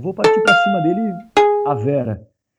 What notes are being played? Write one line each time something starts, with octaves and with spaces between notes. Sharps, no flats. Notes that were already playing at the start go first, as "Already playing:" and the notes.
A4
F5
G#4